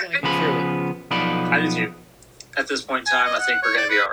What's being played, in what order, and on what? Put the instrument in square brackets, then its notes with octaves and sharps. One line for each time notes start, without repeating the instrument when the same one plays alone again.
[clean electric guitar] C#3 F3 B3 B5
B1 F3 B3 D#4 D5 B5
[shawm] G#5
D#5
F#5
C#5
D5
B4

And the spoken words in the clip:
going to get through it. I do too. At this point in time, I think we're going to be all